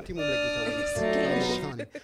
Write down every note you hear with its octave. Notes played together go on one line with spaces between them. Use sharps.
D4 D5 D#6 F6
F#3 A3 D#4 F4
B3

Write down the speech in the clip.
أنت مو ملقيته كلش. هذا موضوع ثاني.